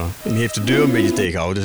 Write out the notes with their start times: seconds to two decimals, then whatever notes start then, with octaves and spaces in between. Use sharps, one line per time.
0.19 D#5 E6
0.58 B3 C#4 E4 F4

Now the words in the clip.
En die heeft de deur een beetje tegengehouden.